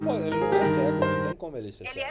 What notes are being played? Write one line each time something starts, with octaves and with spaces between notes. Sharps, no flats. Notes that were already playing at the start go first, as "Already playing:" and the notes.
Already playing: G#2 D#3
A#4
G#4
G4
G2 D#3 A#4
C5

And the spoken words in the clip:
pode, ele não é cego, não tem como ele ser ele cego.